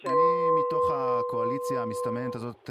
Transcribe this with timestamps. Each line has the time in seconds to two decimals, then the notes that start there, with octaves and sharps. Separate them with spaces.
0.06 B4 C6